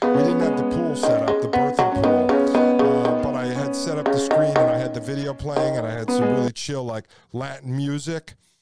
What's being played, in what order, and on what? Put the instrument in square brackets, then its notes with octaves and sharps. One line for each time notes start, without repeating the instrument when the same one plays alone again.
[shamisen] C#3 [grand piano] B3
[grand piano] C#4
B3
G#3
B3
[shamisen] D#3 [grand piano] C#4
[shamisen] G#3
B3
F#3
[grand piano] C#4
[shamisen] D#3 [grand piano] B3
[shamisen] C#3 [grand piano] C#4
[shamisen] D#3 [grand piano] B3
[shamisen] C#3
D#3
[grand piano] C#4
[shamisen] C#3 [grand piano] C#4
[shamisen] D#3
D#3
D#3
[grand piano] B3
G#3